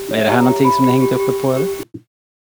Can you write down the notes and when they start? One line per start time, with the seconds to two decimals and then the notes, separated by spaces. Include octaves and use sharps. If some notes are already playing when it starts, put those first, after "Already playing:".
Already playing: G4
0.11 C#5
0.16 E5
0.29 G4
0.40 A#5
0.46 G4
0.64 G4 B5
0.84 G4
1.02 G4
1.20 G4
1.38 G4
1.56 G4